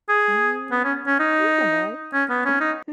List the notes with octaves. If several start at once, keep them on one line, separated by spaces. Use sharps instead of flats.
G#4
B3
C#4
C#4
D#4
C#4
B3
C#4
D#4